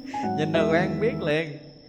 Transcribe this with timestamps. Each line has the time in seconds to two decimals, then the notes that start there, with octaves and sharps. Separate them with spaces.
0.13 G#5
0.23 G#2 F#3 F#5
0.54 E2 D#3 G#3 E5